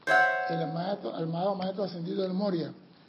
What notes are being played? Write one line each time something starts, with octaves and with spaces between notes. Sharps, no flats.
C5 C#5 E5 F#5